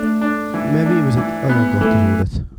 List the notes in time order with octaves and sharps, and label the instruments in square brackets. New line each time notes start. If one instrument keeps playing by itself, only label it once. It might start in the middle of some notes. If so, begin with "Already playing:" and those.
Already playing: [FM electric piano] A3 [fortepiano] D4
[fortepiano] D4
E3
D4
E3
B3
[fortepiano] E3 [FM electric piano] A3